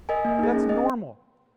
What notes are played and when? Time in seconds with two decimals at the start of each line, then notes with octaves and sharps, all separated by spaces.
0.09 A#4 D#5 G#5
0.25 A#3
0.39 D#4 G#4
0.54 C#4
0.69 G#4 D#5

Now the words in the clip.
That's normal.